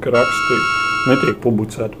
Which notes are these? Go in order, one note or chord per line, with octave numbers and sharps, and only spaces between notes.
C#6 E6 F6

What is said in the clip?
ka raksti netiek publicēti